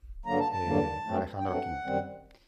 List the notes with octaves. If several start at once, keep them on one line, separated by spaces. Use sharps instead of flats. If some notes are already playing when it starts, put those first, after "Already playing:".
G2 D3 F#3 A#3 A#5
A5
A5
G2 D3 F#3 A#3
G2 F#3 A3 C4
G5
G2 F#3 A3 C4 F#5
F#2 D#3 G3 C4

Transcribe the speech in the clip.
eh, Alejandro V.